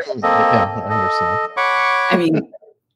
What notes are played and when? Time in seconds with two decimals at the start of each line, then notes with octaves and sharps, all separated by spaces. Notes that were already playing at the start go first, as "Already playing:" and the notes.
0.23 A#3 C4 A4 D#5
0.90 A4 D#5
1.57 C#5 F#5 B5 C#6 D6